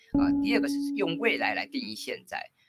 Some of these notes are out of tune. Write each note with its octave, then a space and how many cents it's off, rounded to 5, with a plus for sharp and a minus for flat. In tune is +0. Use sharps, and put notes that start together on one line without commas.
C#4 +35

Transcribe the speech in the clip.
啊，第二个是用未来来定义现在。